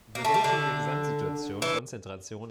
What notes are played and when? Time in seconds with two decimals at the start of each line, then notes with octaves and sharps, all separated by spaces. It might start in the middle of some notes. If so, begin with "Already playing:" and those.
0.15 A#3
0.25 A3
0.34 G3
0.44 D3
1.62 E3